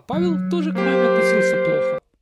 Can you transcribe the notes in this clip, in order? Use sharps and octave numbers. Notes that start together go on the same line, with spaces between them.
F#3
A#3 G4 C5